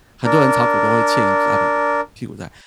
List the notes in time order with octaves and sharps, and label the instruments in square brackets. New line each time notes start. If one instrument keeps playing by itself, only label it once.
[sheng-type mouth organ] D4 A#4